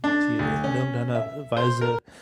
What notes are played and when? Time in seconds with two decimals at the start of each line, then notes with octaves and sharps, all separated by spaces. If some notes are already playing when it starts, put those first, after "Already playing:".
0.04 D4
0.39 D2
0.64 C#4
1.15 E5
1.57 C5
1.81 A#4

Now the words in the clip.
die in irgendeiner Weise